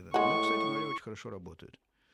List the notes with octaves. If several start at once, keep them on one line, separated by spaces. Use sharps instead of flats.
A2 G#3 F#5 C#6